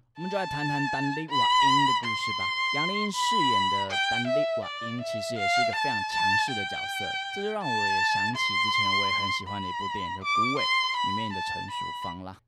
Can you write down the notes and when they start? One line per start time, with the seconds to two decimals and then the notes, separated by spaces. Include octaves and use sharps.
0.19 A5
1.30 B5
2.05 C6
3.15 B5
3.91 G5
4.28 E5
4.65 D5
5.01 E5
5.39 F5
5.76 A5
6.13 A5
6.51 G5
7.62 A5
8.36 C6
9.48 B5
10.23 D6
10.59 C6
10.97 B5
11.33 A5
11.71 B5